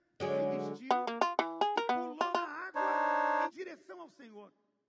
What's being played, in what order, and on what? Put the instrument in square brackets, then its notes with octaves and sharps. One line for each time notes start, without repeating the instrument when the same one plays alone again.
[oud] D3 F#3 G#3
[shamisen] B3
A#3
F4
E3
G#4
A#4
B3
F4
F4
[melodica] D4 D#4 C5 C#5